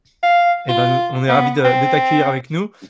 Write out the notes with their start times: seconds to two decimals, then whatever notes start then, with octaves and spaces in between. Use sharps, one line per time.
0.23 F5
0.69 F4
1.29 B3
1.65 C4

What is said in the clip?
Eh ben, on est ravi de, t'accueillir avec nous.